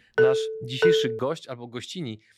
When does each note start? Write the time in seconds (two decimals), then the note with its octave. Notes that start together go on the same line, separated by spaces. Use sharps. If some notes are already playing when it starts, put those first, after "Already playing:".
0.18 A4
0.82 A4